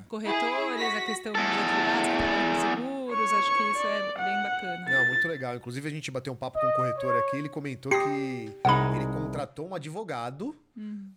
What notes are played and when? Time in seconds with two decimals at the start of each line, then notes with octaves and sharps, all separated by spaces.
0.23 E4 G#4
0.76 F#4 A#6 B6
1.35 E2 A4
3.10 C#5 C#6
3.77 D5
4.19 F#5
4.88 A6
6.56 D#5
6.98 C#5
7.91 G4 D#6 A#6 C7
8.65 C2 G#3 D#4 F#5 B5